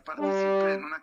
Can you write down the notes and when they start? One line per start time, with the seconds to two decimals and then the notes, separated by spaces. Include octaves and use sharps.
0.18 G3 D4